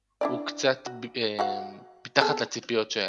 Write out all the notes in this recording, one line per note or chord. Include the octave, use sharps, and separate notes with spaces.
D4 E4 D5
F#4
F#4 F5 F#5
B3 G#4 A4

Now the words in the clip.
הוא קצת אה, מתחת לציפיות